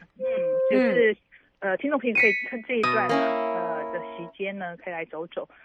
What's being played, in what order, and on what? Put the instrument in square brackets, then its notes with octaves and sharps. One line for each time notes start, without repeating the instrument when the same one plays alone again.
[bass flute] C5
[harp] B6 C#7 D#7
[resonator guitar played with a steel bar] B2 [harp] D#6
[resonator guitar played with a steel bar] A#3 C#4 E4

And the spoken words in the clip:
嗯，就是。嗯呃，听众朋友可以趁这一段呢、啊，呃的时间呢，可以来走走。